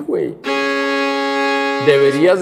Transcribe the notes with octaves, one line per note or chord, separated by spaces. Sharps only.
C#4 G#4